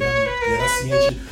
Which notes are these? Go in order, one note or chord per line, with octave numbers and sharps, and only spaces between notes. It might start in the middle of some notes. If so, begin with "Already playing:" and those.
Already playing: C#5
B4
A#4
B4
C#5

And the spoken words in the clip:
Mano. E era assim, a gente.